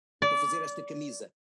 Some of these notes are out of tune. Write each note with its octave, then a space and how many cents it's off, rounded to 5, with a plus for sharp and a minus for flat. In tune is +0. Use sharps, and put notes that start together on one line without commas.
D5 -30